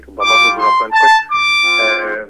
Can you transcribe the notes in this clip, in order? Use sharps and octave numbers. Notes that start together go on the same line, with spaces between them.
G3 F4 D6
C6
A5
D6
C4 F4